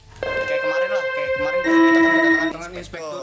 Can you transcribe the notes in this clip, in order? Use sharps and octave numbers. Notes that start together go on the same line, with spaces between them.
C5
E4 A#6